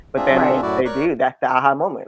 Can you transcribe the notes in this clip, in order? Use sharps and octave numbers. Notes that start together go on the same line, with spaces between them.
C4 D4 F4 G#4 E5
F#2 A2 E4 F#4 D5
A#4 C#5 D5 C#6 F#6